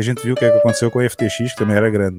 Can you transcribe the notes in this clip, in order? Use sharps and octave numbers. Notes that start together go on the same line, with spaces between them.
A4
D5
C#5
E5
A2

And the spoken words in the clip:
a gente viu o que é que aconteceu com a FTX, que também era grande,